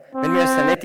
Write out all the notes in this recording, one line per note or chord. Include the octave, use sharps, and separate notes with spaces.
C4